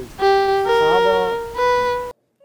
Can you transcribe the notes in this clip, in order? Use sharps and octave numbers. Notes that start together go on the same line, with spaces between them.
G4
A#4
B4